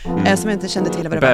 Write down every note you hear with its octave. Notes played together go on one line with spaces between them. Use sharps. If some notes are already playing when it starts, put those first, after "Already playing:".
F2 F3 B3 F4
F#3 A#3 D#4 G#4 B4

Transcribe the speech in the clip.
eh, som jag inte kände till vad det var.